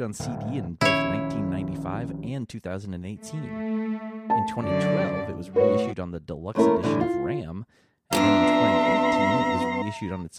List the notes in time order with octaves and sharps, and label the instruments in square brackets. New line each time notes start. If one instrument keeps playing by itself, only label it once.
[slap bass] D1
[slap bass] A#1 D#3 C#4 [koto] E4 C#5
[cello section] A3
[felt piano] A5
[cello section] F#2 D3 D5
[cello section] A2 F#4 [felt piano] B4 C#5
[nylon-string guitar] D#2 A3 C#4 E4 A#4
A2 D3 E3 G3
F4
[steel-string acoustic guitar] F2 D4 F4 [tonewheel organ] B3 C6 [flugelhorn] E5 [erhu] A#5